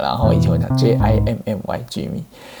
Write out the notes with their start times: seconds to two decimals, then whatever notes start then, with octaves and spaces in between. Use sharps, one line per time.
0.22 F2 B2 E3
0.70 C3
1.00 B1 G#2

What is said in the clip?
然后以前我讲 J I M M Y Jimmy，